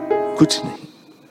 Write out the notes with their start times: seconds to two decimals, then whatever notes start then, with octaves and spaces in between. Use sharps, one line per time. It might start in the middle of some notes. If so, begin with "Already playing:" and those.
Already playing: C3 D#4 E4
0.11 G#4